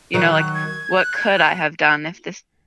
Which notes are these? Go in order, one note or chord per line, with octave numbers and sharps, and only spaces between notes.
D#3 F#3 F#6
G#6
G#6
F#6
G#6
F#6